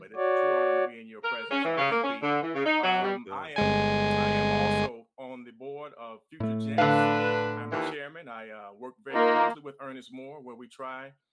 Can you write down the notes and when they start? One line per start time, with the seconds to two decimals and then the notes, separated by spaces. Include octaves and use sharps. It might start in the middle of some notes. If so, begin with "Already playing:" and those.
0.16 F#4 C#5 D5
1.24 A#4
1.51 C#4
1.64 E3
1.78 C#3
1.92 A#3
2.04 C#4
2.22 D3
2.42 E3
2.54 C#3
2.65 D#4
2.84 F#3
3.04 G3
3.56 G1 G#3 G#5
6.40 A2 A3
6.78 D3 D4 B4 F5
7.71 D#2 E3
9.14 A#3 D#4 F4